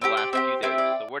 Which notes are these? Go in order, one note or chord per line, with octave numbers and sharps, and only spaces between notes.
C4 E4 G4
D5
C4 E4 G4 C5
C4 E4 G4 D5
D5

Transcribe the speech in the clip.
the last few days. So we're